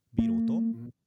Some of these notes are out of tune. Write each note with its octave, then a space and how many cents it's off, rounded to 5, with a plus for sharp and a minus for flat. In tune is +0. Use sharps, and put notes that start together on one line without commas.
A#3 -40